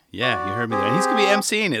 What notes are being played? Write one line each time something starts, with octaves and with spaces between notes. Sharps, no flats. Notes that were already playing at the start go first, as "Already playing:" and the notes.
F#4 D5
C4 G4 G#4